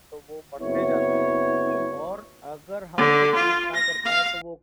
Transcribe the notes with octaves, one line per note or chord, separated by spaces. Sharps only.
F#1 B3 C4 E4 C#5
D3
F4
A#6
F5